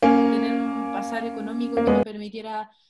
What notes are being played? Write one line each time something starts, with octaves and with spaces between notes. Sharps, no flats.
A#3 C#4
A#3
G#3 B3